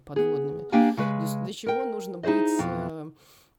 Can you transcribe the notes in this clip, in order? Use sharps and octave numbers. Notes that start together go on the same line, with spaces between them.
B3 G#4
A#3 D4 G4 F5 G5 G#5
C#3 G#3 B4
A#4 G5
D#4 E4 G#4 C5 D#5
F2 B2